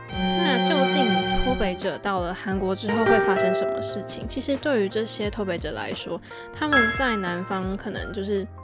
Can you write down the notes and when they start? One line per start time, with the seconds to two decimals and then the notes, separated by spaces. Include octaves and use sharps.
0.11 F#3 G5
2.89 A#4
3.06 G4
3.36 E5
6.73 E6 G#6 C7